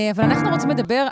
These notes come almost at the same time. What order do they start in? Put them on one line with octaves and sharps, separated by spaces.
D3 E3 A#3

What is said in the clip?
אבל אנחנו רוצים לדבר